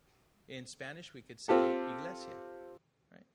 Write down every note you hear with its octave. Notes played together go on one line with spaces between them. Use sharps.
C4 F4 G4 A4